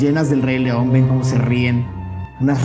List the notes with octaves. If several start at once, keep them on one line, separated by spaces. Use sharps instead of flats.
C3
C3
F#2